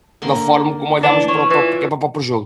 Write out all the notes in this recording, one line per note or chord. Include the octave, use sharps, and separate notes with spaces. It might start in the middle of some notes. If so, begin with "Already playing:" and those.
D3 A#3 C6
E3 D4
C#4 B4 C#5
E3 F4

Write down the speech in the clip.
da forma como olhamos para o próprio, é para o próprio jogo.